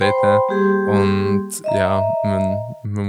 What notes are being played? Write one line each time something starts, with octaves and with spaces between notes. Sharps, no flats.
C5 G5 B5 C6
G3 A#3 G4 G#4 C6
D#5 E5 A#5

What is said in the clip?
reden. Und ja, man, man